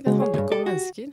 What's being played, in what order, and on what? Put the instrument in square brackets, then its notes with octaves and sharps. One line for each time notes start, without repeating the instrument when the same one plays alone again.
[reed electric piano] C#3 G#3 F#4
G#4 C#5
[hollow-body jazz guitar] D2 G2
[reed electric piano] G4 [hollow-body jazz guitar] A4 D5
[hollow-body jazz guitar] F#4